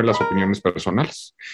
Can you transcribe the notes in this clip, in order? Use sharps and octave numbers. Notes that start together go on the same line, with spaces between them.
D#5
B5
A#4